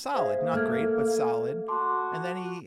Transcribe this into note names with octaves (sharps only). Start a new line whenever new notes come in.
G#4 C5 E5 F5
A#3
A3 F6 G#6
F#4 A5 C6 D6